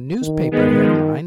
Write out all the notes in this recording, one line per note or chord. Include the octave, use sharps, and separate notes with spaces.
D#3
D#3 G#3 B3
F3 G#3